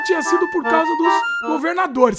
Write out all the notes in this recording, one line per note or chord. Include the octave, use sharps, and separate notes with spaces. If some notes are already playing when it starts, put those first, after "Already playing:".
Already playing: A5
E4 G4
A#3 A5
A#5
E4 G4 A#5
F6
A#3 E6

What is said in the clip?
tinha sido por causa dos governadores.